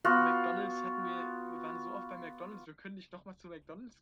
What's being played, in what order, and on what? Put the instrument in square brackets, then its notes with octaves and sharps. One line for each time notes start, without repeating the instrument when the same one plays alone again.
[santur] B3 F4 F#4